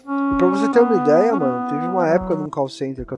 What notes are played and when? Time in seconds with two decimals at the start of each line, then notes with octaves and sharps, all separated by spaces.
0.07 C#4
0.74 B3
1.32 C#4
1.40 B3
2.06 F#3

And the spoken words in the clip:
E pra você ter uma ideia, mano, teve uma época num call center que eu